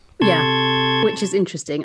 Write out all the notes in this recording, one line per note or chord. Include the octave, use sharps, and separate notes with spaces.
C3 A4 A5 C6 C#6 G#6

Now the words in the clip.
Yeah which is interesting.